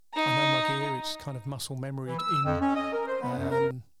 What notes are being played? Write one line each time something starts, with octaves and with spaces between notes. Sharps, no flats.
D#4 A#5
E3
E6
F2
C#4
D#5
A#4
C5
B3
F#2
A#4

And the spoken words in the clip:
I know my gear; it's kind of muscle memoried in. Um,